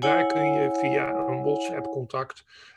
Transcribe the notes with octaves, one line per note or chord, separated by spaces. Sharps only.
E4 C#5 F#5 G#5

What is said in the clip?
daar kun je via een WhatsApp-contact